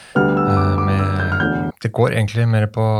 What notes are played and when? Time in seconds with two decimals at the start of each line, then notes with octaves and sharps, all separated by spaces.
0.15 D2 D3 G3 B3 F6
0.37 E6
0.50 E6
0.57 D6
0.78 D6
0.99 E6
1.20 G6
1.32 F6
1.40 E1 D2 D3 G6